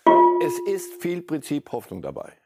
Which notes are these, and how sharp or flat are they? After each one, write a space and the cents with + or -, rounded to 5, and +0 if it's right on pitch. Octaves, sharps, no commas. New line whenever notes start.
F4 +15